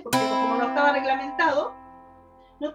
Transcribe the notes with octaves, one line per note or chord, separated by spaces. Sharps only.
C4 E4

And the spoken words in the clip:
porque como no estaba reglamentado, no